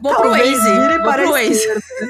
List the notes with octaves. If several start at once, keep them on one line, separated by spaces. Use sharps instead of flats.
E5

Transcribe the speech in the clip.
Vou pro Talvez Waze, vire vou pro Waze. esquerda.